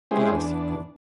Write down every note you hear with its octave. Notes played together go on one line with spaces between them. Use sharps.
G#3 C#4 E4 G4 G#4 C5
E2 D4